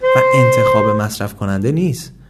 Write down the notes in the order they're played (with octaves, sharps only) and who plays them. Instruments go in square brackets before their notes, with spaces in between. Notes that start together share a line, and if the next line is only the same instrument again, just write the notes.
[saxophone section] C5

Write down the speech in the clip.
و انتخاب مصرف کننده نیست